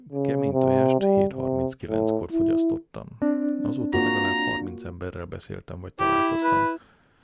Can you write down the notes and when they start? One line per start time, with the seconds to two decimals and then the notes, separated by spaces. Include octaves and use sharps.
0.12 C#3
0.53 C3
1.00 G3
1.32 C3
1.87 A2
2.33 E4
3.22 C4 D4
3.94 A#3 F4 F#4 A#5
5.99 E4 G4
6.43 B4